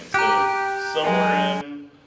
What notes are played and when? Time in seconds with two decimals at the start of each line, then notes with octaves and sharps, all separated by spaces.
0.14 G4 A#5 F#6
1.04 F#3 G#3